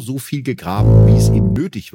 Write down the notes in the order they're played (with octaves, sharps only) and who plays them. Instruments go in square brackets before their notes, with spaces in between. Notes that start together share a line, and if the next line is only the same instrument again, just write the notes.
[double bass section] A1